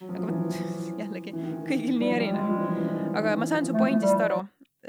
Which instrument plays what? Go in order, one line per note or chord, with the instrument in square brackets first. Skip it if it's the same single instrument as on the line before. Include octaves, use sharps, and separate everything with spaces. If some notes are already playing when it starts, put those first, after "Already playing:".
Already playing: [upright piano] F#3
F3
E3
E3
D#3
[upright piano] F3 [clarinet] G3
[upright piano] G3
[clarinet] G#3
[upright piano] F3
F3
E3
E3
D#3
E3
E3
F3
[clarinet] A3
[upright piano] F3 [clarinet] G3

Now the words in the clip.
aga vot jällegi kõigil nii erinev. aga ma saan su pointist aru,